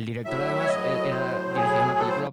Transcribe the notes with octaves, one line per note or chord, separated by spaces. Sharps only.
A2 F#3 E5
C#5
D#5
C5
G#4
A4
C5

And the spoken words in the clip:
el director además e- era dirigía una película